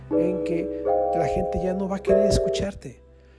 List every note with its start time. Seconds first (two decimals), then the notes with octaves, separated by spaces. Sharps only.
0.11 D#4 G#4 B4 D5
0.85 G#4 C5 D#5 F5 G5
2.07 G4 G#4 A#4 C5 D5 E5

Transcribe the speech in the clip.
en que la gente ya no va a querer escucharte